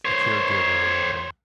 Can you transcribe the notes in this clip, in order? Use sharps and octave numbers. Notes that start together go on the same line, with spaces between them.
C5 C#5